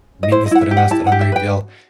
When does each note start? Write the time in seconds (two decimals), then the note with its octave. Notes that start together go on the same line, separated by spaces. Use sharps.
0.23 D#5
0.31 E4 C5
0.46 D#5
0.51 E4 F#5
0.61 E5
0.71 G4
0.77 F#5
0.91 E4 A5
1.07 F#5
1.12 G4
1.21 E5
1.32 B4 G5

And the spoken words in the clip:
министр иностранных дел,